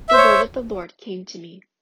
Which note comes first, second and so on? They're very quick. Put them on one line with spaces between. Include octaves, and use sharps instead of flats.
E5 C5 C#5